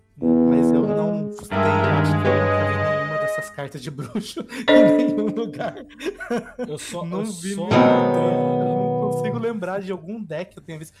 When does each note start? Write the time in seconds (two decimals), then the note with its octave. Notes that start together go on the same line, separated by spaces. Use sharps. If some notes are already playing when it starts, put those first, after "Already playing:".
0.22 E2
0.82 G#3
1.52 G2 G#3 A#4 E5
1.84 D#3 D4 G4
2.25 G4 B4 C#5 D#5
4.68 D4 A4 C5 D5 D#5
7.71 B2 D#3 F#3 G#3 B3 C4